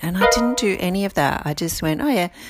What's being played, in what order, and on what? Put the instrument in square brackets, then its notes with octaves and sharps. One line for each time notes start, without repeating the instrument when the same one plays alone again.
[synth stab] A#4 B4 D#5 F5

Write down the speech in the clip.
And I didn't do any of that. I just went, oh yeah,